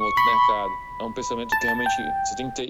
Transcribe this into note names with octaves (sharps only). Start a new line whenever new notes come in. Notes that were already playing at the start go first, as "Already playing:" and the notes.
Already playing: C#6
B5
A5
A5
G5